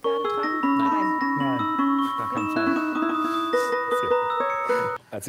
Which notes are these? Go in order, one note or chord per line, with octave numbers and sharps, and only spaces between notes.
A#4 C#6
G#4 E6
D#4 A#6
C#4 B5
B5
D#4
A#6
C#4 A#6
C#4 F#7
D#4 E6
C#4 C#6
C#6
C#6
D#4 E7
E4 F#6
C#4
D#4 E7
D#4 D#6
E4
D#4
D#6
E4
D#6
B4 A#6
B4 A#6
B4 D#6
B4 A#5
E6
C#5
C#7
B4 F#6